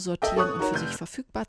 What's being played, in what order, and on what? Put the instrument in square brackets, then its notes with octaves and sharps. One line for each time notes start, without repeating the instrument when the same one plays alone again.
[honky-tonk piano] A4 D#5 E5 G5
A4 C#5 C#6 D#6 F#6
D#4 F#4 A#4 C#5
F1 G6